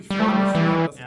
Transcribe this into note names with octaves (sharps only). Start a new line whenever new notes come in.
G3
A3
G3
E3